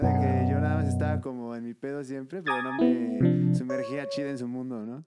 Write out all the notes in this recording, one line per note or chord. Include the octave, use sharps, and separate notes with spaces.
F#2 B2
G#5 A#5 D6 D#6 G#6 A6
B3 E4
C3 F3 D4
C#5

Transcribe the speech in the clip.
De que yo nada más estaba como en mi pedo siempre, pero no me sumergía chida en su mundo, ¿no?